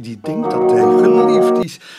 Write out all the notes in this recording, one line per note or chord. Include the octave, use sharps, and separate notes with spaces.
D#3
F#3 A#3 D#4
D#3
F#3 A#3 D#4
D#3
F#3 A#3 D#4
D#3